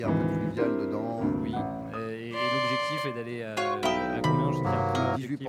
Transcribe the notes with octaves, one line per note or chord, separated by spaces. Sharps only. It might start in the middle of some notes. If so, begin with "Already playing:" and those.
D2 G#2 C3 D#3 E3
C4 D4 E4 G4 A#4 C5
D2 G2 C3 A#3
A1 F#5
D#6
D5 C6
F4 F#4 C#5
B1 E4 F5 G5 A#5 D#6
C3 D#3 C4 B5
G2 F#3 A#3
E4 A#4 D#6 B6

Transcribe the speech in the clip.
y a un peu de fluvial dedans. Oui. Et, l'objectif est d'aller à, combien? Je sais qu'il y a un premier objectif